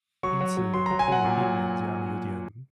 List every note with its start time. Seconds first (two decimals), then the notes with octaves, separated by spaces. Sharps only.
0.23 F#3 C#6
0.41 F#3
0.57 F#3
0.74 F#3 C6
0.86 A#5
0.91 F#3
0.99 G#5
1.08 F#3 F#5
1.25 A#2
1.41 F#3